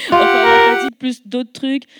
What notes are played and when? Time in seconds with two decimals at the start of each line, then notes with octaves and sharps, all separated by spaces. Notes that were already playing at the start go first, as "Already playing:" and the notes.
0.12 F4 G4 F#5
0.44 A#4